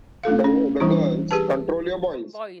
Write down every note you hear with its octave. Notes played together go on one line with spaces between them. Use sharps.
A3 F4 A4 F5
C#4
E3 G3 D4 E4
G4 G#4 B4 A5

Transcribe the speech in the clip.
the girls control your boys